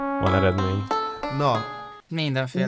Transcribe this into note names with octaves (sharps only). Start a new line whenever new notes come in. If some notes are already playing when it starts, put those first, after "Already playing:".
Already playing: C#4
E4
C4
A4
D4
G#4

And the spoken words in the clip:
van eredmény. Na, Mindenféle.